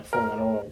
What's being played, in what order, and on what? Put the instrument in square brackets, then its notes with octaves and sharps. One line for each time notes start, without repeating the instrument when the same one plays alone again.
[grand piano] A#4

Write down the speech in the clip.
phone. I don't know